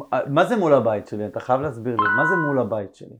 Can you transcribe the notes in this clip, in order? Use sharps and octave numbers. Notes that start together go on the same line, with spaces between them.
B5 C6 E6 F#6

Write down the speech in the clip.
מה זה מול הבית שלי? אתה חייב להסביר לי. מה זה מול הבית שלי?